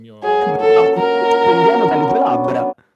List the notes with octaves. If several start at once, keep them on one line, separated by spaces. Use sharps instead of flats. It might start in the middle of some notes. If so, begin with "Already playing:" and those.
F#3 G#4
A#3
F4 A4
C#4
F#3 A#4
A#3
F4
C#4
F#3
B3
F#3
D4
F#3